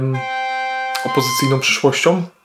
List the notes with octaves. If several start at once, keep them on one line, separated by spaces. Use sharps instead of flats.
C5 G5
C6